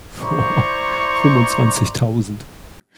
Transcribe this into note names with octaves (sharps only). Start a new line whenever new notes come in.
E4 C5 D5 A#5 C6 C#6